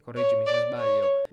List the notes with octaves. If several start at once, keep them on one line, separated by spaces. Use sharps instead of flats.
C#5
D5
C#5